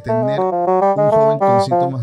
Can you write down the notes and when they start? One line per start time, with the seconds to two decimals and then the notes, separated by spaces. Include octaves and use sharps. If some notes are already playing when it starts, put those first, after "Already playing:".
0.09 A3
0.22 G#3
0.38 F#3
0.52 F3
0.67 F#3
0.82 G3
0.98 G#3
1.12 A3
1.41 G3
1.72 F3